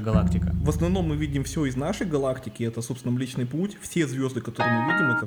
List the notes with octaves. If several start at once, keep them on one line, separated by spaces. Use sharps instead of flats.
G#1 D#2 F3 F#3
D#4 G#5
F6 A#6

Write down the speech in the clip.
галактика? В основном мы видим все из нашей галактики, это, собственно, Млечный Путь. Все звезды, которые мы видим, это